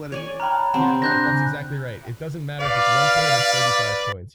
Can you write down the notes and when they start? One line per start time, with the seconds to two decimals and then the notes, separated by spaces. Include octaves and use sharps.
0.12 C#5 D5 G#5
0.40 G5 A#5 B5 F6 F#6
0.54 A5
0.74 C3 C4 C5 F#5 A5 C6
1.02 D4 F#6 G6 A#6
1.26 C#3 G#5
2.61 B4 D5 F5